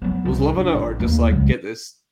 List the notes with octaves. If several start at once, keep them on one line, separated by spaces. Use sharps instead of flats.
F#3 B3
C2
D4
A1
D#2
C#2 F#3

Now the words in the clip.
was loving it, or just like get this